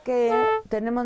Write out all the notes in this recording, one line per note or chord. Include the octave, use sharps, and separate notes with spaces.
A4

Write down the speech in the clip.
que tenemos